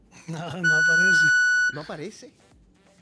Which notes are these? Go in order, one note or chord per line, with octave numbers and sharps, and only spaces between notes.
F#6